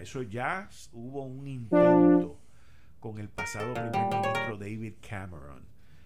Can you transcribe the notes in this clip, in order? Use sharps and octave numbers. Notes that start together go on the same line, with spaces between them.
F3 D4
A#4
A4
A#2
G3
G3
C#5
A#4